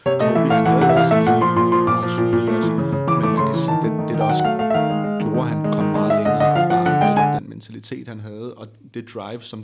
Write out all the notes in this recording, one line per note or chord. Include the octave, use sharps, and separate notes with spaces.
C3 C#5
A3 D#5
E3 E5
A3 F5
E3 F#5
C3 F#5
E5
E3 F5
A3 E5
A#2 F#5
F3 C6
A#2 C6
F3 C6
A#2 D6
F3
A#2
A#2
A3
E3
C#3
C#3
E3 D6
A3 D6
C#3 C6
E3
D#3 A5
A3
D#3
D#3
G5
F#3 F#5
F#5
A3 F5
A3 F5
E5
D#3 F5
G#3
G#3
D#3
D#3
D#3
G#3
D#3
G#3
G#3 E5
D3 D#5
D3 D#5
F3 F5
F3 F#5
D3 F#5
G#3 G5
D3 G#5